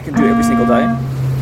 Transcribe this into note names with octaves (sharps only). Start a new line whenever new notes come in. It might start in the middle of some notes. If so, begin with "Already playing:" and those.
A#3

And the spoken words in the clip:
can do every single day.